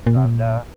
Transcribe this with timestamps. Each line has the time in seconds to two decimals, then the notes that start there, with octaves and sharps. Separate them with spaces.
0.07 A#2
0.16 C3
0.25 A#2